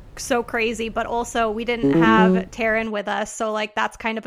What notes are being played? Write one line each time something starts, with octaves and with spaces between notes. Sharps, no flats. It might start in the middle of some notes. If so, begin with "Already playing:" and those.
C#3
E3
A2
F#3